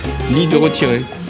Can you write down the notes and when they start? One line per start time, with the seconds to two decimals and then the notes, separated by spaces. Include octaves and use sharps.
0.04 G#3
0.20 G4
0.33 D#3
0.51 A#3
0.63 C#5
0.81 F#3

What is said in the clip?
ni de retirer.